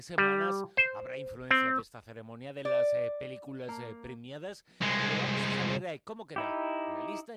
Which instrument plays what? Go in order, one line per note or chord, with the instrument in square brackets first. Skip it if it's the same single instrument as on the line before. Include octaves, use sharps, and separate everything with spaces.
[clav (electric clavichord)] G3
C5
C4
[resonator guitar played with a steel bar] D5
A#3
[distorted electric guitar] C2 G#3
[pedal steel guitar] D#4 E4 G4